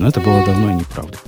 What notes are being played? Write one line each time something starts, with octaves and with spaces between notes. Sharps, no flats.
F#4